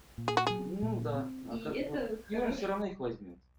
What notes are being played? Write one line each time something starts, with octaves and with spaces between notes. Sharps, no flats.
A#2
G#4
F#4
F#3 G#4
A#2
C4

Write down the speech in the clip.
Ну да. А и как, это... И он все равно их возьмет.